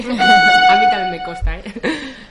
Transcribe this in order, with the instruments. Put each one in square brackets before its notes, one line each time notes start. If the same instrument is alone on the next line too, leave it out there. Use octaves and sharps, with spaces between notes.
[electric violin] F#5